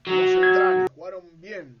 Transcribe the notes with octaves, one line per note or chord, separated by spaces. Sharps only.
F#3
G#6